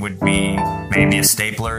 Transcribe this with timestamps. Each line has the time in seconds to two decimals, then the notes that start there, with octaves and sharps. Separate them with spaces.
0.21 G2 E3 G3 E4
0.58 A5
0.95 D2 D3 G3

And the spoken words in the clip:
would be maybe a stapler